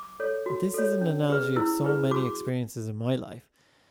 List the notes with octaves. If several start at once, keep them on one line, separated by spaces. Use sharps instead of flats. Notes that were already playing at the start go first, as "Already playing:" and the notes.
Already playing: D6
A4 C#5
F#4
A4 C#5
C#4
G#4 B4
E4 E6
G#4 B4
F#4 D6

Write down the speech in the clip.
And this is an analogy of so many experiences in my life.